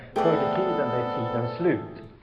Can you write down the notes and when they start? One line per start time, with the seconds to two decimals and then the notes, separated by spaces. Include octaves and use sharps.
0.16 A3 B3 C4 D4 G#4 A4 B4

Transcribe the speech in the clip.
Skördetiden, det är tidens slut,